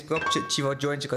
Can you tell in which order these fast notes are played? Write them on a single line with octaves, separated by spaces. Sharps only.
E7 G6 C#6